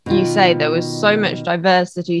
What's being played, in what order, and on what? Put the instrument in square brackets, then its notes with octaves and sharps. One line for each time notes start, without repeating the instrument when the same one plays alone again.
[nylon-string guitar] B2 D#3 F4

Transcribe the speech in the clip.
you say, there was so much diversity,